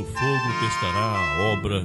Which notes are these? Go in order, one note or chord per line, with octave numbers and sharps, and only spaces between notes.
G5 A5 C6
D#4 F4 A#4
E5